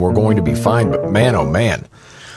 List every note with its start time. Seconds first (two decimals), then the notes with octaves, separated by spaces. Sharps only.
0.10 A#2
0.29 A3
0.47 A#2
0.66 A#3 A#4
0.81 C#3 C#5
0.91 D5
1.03 E3
1.15 A#4
1.22 G3
1.40 A#3 C#5